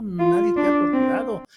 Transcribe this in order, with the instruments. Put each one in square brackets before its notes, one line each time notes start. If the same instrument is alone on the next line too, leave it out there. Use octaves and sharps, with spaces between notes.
[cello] F4
D4
C4